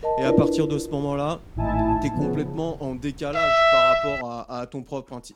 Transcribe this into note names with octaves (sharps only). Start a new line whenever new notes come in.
A#4 D#5 A5
D4 E4 F4 A#4 B4 D5
G#1 A2 D#4 E4 G#5 A5
C#3 F3 B3
E5